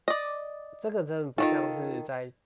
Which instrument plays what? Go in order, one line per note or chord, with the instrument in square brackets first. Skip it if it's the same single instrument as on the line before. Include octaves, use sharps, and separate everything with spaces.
[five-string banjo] D5 D#5
[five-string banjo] D#3 F#3 A4 [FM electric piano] D#4 F4